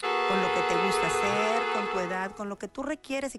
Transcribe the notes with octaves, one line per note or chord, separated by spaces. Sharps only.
A#3 F#4 G#4 A4 B4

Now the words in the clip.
con lo que te gusta hacer, con tu edad, con lo que tú requieres y